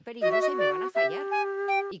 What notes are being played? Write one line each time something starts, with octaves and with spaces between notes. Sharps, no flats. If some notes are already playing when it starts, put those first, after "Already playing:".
F#4 D#5
E5
D#5
D5
G4 E5
G#5
G5